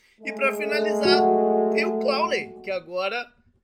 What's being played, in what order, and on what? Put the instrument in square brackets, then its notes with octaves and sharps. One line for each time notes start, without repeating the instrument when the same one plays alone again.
[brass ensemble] G#3 A3
[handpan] F#4